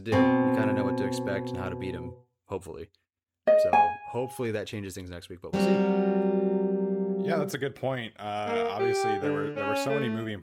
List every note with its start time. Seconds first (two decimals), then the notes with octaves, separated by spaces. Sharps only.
0.12 B2 C4
3.47 D#5
3.73 G#5
5.53 F#3 G3 A#3 C4 F4 F#4
8.47 A#3
8.80 G4
9.22 D3
9.57 C#4
9.90 A3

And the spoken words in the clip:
do. You kind of know what to expect and how to beat them. Hopefully, so hopefully that changes things next week. But we'll see. Yeah, that's a good point. Uh, obviously, there were there were so many moving